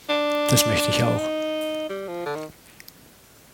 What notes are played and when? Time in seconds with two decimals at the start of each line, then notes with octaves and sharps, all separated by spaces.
0.09 D4
1.18 D#4
1.89 G3
2.08 F3
2.26 D3
2.35 D#3